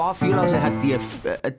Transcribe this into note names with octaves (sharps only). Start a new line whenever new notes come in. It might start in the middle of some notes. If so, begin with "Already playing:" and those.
D3
D3
F3
F2
A2